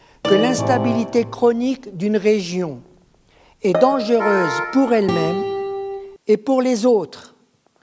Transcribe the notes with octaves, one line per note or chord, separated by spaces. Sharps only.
G#2 E3 D#4 D5
A2 C3 G#5 A5 C#6
D#5
F4 A4 A#4
G4